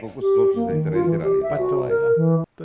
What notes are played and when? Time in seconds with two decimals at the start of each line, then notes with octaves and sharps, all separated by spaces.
0.21 G4
0.55 A#3
0.71 D#3
0.93 F4
1.06 E3
1.23 G4
1.43 E5
1.58 F#4
1.88 A#4
2.16 E3